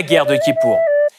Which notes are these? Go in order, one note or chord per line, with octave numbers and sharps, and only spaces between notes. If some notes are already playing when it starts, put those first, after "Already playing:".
D5
D5
E5
E5
D5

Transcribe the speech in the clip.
guerre de Kippour.